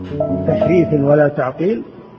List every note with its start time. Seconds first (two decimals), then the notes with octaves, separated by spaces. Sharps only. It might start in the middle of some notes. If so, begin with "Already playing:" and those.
Already playing: F#2
0.11 D3
0.20 E5
0.29 F#2
0.48 A2 D#5
0.61 E5